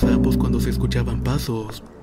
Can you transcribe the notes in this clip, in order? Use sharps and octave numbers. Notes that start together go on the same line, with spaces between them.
B1 G3 B3 C#4